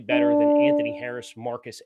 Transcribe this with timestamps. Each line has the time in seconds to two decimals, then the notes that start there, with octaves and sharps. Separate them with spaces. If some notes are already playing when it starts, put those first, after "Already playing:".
0.11 D4